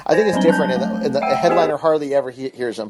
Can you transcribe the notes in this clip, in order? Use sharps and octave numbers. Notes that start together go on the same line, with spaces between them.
B4 C5 G#5 A#6
F#3 G3 C4 D4 G7
A5 F#6 G6
A3
E5 F#5 G5 E6
B3 G4 G#4 C5 D#5 G#5